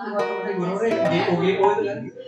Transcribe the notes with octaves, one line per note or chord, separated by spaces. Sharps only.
F#4 A#4
E4 E5
F2 B2 D#5
G#5 A#5